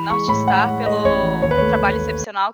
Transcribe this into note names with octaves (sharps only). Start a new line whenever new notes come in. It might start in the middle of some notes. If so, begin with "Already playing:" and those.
Already playing: E3 B5
G#3 C#6
A2 B5
G#3 F#5
G#3
G#3 D#5
A1 C#5
E3
D#2 C#5
B4
A3 C#5
D#2
A3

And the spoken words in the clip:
North Star pelo trabalho excepcional